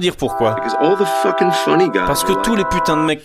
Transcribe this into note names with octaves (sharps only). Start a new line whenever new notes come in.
E4 G4 B4 E5 G5
C4 E4 B4